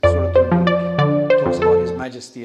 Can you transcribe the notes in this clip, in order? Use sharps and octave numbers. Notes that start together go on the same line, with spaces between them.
F2 D5
C5
F3
D5
D3 D5
C5
F2
A4